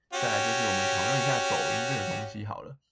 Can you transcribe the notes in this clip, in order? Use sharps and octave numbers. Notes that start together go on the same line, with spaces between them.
C#4 F#4 G4